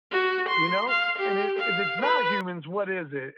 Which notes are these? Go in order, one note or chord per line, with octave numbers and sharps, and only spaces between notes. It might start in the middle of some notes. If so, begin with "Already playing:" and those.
F#4
C6
F5
G4
F5
B4